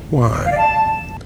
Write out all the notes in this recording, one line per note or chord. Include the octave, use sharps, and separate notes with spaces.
F5
D5
A5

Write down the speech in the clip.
Why?